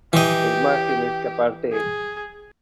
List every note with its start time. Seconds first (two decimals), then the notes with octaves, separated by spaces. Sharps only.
0.13 E3 G4 D#5
1.72 G#4